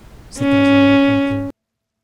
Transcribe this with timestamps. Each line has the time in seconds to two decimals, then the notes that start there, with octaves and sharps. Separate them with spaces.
0.40 C#4